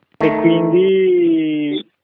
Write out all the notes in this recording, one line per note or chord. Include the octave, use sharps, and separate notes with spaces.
D#3 A3